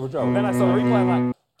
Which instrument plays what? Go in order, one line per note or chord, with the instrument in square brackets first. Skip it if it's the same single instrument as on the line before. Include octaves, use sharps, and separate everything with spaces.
[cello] B2
B2
B2